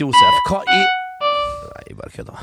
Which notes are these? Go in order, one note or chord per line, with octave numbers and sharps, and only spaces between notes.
B5
F#5
D5